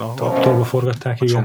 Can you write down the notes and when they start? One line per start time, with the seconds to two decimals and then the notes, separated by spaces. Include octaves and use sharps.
0.25 F3
0.28 F#2
0.32 B2